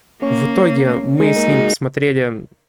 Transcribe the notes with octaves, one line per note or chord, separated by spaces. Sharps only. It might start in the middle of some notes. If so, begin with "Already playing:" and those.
A#3 C#4 C#5
G#3 D#4 G#4
A#3 A#4
F#4
G#3 G#4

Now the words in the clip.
В итоге мы с ним посмотрели